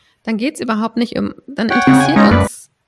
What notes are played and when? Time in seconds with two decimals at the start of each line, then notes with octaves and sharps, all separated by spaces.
1.70 C#5 F#5 G5
1.87 C#3 C4
2.00 G#5
2.16 G#3 C#4 D#4 F4 A#5
2.31 F#2 B4 D5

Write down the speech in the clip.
Dann geht es überhaupt nicht um, dann interessiert uns